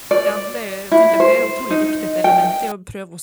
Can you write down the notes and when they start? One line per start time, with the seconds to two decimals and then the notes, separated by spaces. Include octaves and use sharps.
0.11 D5
0.92 E4
1.20 C5
1.70 D#4
2.24 G5